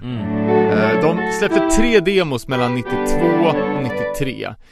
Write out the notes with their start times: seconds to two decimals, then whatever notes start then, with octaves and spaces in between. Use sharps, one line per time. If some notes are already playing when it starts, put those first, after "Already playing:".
0.12 A2 F#3 A3 D4
0.46 F#4 A4
0.81 A4 C#5
1.15 F#4 A4
1.49 E4 G4
2.52 G4 B4
2.86 D3 G3 B3 D4 G4 B4
3.20 G4 B4
3.54 A4 C#5
3.88 B4 D5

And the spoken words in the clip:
Mm. Eh, de släppte tre demos mellan 92 och 93